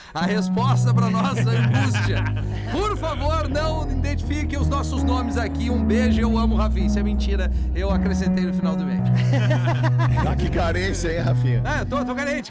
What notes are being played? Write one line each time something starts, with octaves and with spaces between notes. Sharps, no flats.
F#3
B2
F#3
B2
G#2
G#1
G#1
G#1
E1
E1
E1
D#2
D#3
C#4
D#2
A3
B1
B1
G#3
B1
D#2
F#3
F#3
F#3
B2
B2
B2
C#2
F#1
F#1
B2
F#1
B3